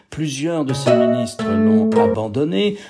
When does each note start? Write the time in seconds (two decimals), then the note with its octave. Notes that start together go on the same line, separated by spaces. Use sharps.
0.69 C#3
0.86 F#4 D#5 E5
1.39 A3
1.92 G#2 A#4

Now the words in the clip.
Plusieurs de ses ministres l'ont abandonné.